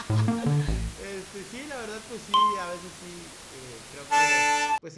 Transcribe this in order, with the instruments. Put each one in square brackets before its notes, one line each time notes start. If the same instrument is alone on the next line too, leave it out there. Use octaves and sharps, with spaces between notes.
[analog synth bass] A2
A#3
D3
A1
[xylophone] C6
[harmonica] D4 A4 [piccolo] A5